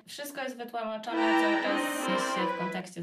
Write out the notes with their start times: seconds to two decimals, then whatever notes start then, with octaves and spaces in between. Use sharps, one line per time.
1.10 E4 B4 D5 G5 A5 A#5
1.63 C4 D4 D#4 D#5
1.98 C4 E4 A#4 C5 D5
2.33 E4 B4